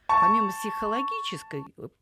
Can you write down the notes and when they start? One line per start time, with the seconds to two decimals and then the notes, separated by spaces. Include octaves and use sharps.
0.09 A5 C#6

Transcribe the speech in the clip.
Помимо психологической